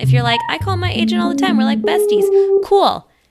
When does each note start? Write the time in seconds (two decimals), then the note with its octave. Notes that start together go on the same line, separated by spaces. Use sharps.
0.03 C3
0.26 A#5
0.60 G2
0.96 A3
1.24 C#4
1.48 A3
1.84 G#4
2.18 G4